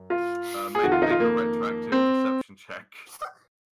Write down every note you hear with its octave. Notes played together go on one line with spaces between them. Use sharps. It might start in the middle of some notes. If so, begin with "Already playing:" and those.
Already playing: F#2
F4
G#4
F2 D#3 F#4
F4
D#4
F4
A#3
C4